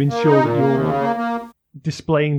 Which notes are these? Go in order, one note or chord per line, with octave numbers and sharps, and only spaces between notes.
A#3
D#4
A#2
A#3
D#2
C#3
A#3
A#3